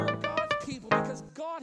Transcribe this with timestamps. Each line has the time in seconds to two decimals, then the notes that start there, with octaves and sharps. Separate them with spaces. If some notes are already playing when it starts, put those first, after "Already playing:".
Already playing: A2 E3 G3
0.08 D5
0.24 D5
0.37 D#5
0.51 D5
0.91 D#3 G#3 C4 D#5